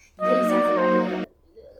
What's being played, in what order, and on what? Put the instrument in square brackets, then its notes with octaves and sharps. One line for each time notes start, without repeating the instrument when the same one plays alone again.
[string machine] F#3 A#3 D#4 F#4 [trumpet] D#5
[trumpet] D5
C5